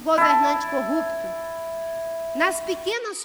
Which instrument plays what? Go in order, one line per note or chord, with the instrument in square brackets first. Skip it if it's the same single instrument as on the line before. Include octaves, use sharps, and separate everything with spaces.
[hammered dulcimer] E4 A5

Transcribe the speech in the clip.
governante corrupto. Nas pequenas